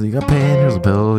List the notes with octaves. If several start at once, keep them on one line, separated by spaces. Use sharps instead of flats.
C#4
E3
F3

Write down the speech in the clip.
You got pain, here's a pill.